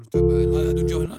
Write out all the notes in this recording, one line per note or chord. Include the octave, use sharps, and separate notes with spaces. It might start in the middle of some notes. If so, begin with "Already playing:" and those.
C2 C3 E3 F4 A4